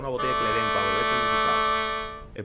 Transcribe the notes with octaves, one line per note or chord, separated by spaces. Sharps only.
A3 D5